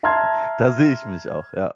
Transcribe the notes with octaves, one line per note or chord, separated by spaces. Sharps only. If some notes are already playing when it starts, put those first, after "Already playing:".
E5 A5 A#5 C6 F6 G#6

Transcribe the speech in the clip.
da sehe ich mich auch, ja.